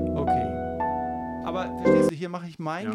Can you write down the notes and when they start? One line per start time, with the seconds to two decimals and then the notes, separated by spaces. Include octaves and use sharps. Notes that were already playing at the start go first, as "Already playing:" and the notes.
Already playing: E2 D#3 F#3 E5
0.27 F#5
0.80 A5
1.85 D#3 G3 B3 C5